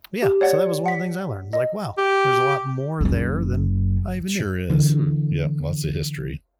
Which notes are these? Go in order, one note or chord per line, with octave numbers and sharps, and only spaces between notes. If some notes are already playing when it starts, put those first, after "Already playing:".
G4
C#5 D5 F#5
F#5 B6
D#5
G4
F#1 F#2
D3 E3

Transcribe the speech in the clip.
Yeah. So that was one of the things I learned. It was like, wow, there's a lot more there than I even knew. sure is. Hmm. Yeah, lots of history.